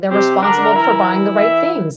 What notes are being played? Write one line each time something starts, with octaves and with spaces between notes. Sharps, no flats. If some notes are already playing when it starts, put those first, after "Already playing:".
C3 C4 G4
D3 D4 A#4
E3 E4
E5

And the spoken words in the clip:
They're responsible for buying the right things.